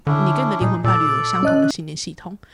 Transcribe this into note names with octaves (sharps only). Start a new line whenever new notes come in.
D3 C#4 D4 E4
A#2 D#4 G#4
A#2 A4 D5
C#4 D#5 F#6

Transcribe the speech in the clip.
你跟你的灵魂伴侣有相同的信念系统，